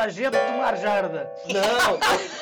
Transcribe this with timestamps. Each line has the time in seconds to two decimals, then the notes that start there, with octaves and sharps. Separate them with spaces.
0.32 B4 C#5 D5 E5 F5 G5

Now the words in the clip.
a gente tomar jarda. Não,